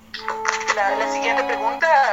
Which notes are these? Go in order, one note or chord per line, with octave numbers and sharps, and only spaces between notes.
A4
C#4 D#4 G#4 A#5
F#5 G#5 B5